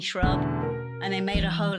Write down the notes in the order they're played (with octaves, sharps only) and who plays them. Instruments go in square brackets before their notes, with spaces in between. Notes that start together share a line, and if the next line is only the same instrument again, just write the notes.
[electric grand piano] E2 D3 A3 [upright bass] B2 C#4
[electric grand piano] A#4
[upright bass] E3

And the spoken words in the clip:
shrub, and they made a hole